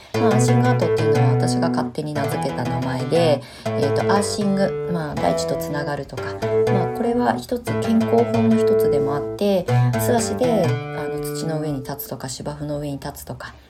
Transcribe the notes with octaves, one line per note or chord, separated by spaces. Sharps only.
A2 A3
B2 B3
B2 B3
B2 B3
A2 A3
A2 A3
B2 B3
A2 A3
D3
E2 E3
E2 E3
E2 E3
E2 E3
D3
B2 B3
A2 A3
A2 A3
A2 A3
G2 G3
D3
E2 E3
G2 G3
A2 A3
B2 B3
A2 A3
G2 G3
A2 A3
A2 A3
A2 A3
A2 A3
B2 B3
A2 A3
G2 G3
E2 E3
B2
D3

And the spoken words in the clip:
まあアーシングアートっていうのは私が勝手に名付けた名前で、えっ、ー、と、アーシング、まあ大地とつながるとか、まあ、これは一つ健康法の一つでもあって素足であの土の上に立つとか芝生の上に立つとか